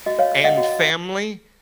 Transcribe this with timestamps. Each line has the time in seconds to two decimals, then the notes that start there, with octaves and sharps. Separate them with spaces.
0.06 F#4 D#5
0.19 C#5 F5
0.32 C#5
0.44 D#5 F#5
0.57 F#4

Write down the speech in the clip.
and family